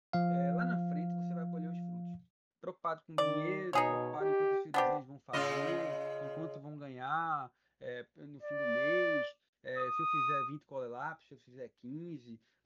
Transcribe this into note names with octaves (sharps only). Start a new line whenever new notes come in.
F3 F5
D#3 D5
B2 D#4 G#4 C#5
G4
B3 D4 G4 C5
C#3 F4 D#5
D5
D#6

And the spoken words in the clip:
é, lá na frente você vai colher os frutos preocupado com dinheiro, preocupado em quantas cirurgias vão fazer, em quanto vão ganhar é, no fim do mês, é, se eu fizer 20 colelápticos, se eu fizer 15.